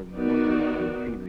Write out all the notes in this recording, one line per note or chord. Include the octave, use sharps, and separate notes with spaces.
D#3 B3 D#4 F#4 D5